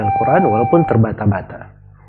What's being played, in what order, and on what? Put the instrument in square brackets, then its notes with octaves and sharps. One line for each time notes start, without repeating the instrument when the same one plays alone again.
[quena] G5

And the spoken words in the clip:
Al-Quran walaupun terbata-bata.